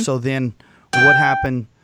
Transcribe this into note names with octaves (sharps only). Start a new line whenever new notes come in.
G5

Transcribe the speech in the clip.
so then, what happened